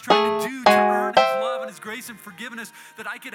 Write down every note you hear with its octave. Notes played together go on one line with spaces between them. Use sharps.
A3 G#4
G#3 F#4 G#5
C5 E5 G5